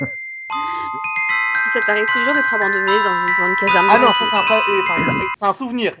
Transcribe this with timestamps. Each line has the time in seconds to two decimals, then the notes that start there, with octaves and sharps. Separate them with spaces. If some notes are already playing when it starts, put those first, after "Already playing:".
Already playing: C7
0.50 A5 C6 D#6
1.04 D#7
1.16 C7
1.29 C6 E6 G6 B6
1.55 G6
1.82 G6
2.08 C6 F#6 B6
2.35 G6
2.62 A6
2.88 B5 E6 G6
3.28 B6
3.67 B5 D#6 F#6 D#7
4.07 F#7
4.36 E7
4.47 C6 E6 G6 D#7
4.86 C7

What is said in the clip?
Puis ça t'arrive tous les jours d'être abandonné dans une, devant une caserne. de Ah non, ça un, enfin, il c'est un souvenir.